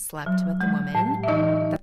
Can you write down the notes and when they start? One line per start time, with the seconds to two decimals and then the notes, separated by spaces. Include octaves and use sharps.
0.26 F#3
0.61 G#3
0.95 A2
1.23 E5
1.28 E3 D#4 D#5